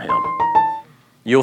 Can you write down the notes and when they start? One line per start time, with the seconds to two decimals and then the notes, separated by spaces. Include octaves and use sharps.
0.09 C6
0.24 C6
0.40 A#5
0.55 A5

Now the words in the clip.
Him. You'll